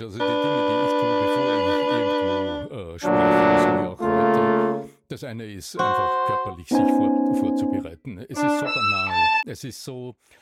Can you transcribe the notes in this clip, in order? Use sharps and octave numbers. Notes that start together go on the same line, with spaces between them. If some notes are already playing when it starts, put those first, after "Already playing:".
D4 B4
D2 A#2 F#3 D4
C#3 A3 A#3 F4
F#4 C5
B3 C#4 D#4 C5 G#5
D4
E6
A5